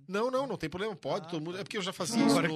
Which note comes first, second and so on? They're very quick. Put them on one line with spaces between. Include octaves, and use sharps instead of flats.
A#3 A3 C#4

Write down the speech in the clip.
Não, não, não tem problema. Pode, ah, todo mundo. Tá. É porque eu já fazia Agora isso. Agora no...